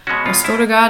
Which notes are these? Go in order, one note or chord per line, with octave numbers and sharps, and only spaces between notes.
B2 G#3 C#4 F#4
F4
E4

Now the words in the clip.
Astorga.